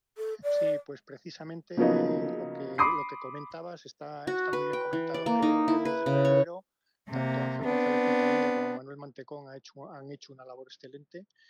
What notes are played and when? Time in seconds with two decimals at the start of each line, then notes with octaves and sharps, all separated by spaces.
0.18 A4
0.43 D5
1.77 C#3 F3 F#3 A#3 B3 D#4
2.78 B5 C6 D6 D#6 C7
4.27 F#4
4.53 B4
4.73 G5
4.93 E3
5.14 D5
5.26 A#3
5.42 D#4
5.68 E4
5.85 B4
6.06 C#3
6.25 C#5
7.09 C3 A#3
7.64 B3 C4 D4